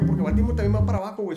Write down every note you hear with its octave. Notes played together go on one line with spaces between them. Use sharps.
D2 D#3 F3 C#4
F#3 G3
C#2 G2 G#3
D#2
G#1
F#2 G3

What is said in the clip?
Porque Baltimore también va para abajo, güey.